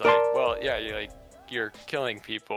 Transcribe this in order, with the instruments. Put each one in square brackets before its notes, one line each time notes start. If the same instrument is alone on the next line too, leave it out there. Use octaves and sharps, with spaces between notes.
[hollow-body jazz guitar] A#4 D5 A5 C6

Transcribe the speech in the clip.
like well yeah you're like you're killing people